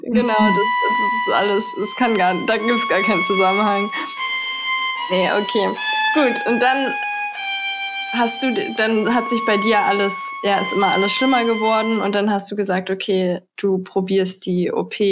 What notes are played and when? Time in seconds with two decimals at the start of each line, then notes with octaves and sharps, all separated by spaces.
0.22 B5
1.81 C6
2.60 C#6
4.19 C6
4.98 B5
5.76 A5
6.17 G#5
7.35 G5
8.94 C#6
10.52 C6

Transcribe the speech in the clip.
Genau, das, das ist alles, das kann gar, da gibt es gar keinen Zusammenhang. Nee, okay. Gut. Und dann hast du, dann hat sich bei dir alles, ja, ist immer alles schlimmer geworden und dann hast du gesagt, okay, du probierst die OP